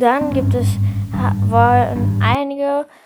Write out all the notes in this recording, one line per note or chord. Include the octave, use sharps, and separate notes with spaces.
C4
G#1 G2 C#4
G#1 G2
G#1 G2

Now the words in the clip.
dann gibt es, wollen einige